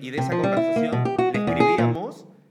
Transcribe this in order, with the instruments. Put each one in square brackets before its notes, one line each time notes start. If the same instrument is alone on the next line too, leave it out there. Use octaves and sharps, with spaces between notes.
[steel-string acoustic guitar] C3
F3
G3
E4
A#3
B2
G4
F#4
G#3
E2
G#4
A#2